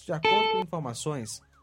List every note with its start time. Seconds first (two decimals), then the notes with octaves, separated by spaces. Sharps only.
0.25 A4